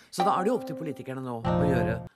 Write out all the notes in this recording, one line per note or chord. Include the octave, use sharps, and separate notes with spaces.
G3 C4 G5
F1 A#1 F3 C4 D4 D#4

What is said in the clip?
Så da er det jo opp til politikerne nå å gjøre